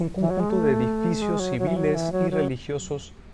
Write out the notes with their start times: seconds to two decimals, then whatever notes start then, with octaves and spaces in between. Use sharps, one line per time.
0.20 E3
0.30 F#3
0.40 G#3
0.50 A3
1.22 G#3
1.40 F#3
1.59 F#3
1.67 E3
1.76 F#3
1.95 E3
2.12 F#3
2.31 F#3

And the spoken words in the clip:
un conjunto de edificios civiles y religiosos